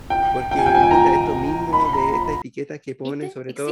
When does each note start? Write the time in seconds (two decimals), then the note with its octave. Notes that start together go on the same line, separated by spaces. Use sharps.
0.10 G5
0.51 G5
0.59 G#5
0.66 G5
0.75 G#5
0.83 G5
0.91 A#5
1.73 B5
1.93 A#5
2.13 B5